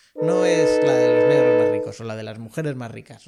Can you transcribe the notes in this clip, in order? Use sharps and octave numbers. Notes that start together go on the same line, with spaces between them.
D#4 A4 B4